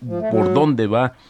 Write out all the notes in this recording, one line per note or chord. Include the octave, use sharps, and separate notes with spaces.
F3
A3
F#3